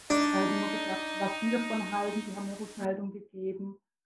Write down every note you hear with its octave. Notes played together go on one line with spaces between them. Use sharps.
D4 D#4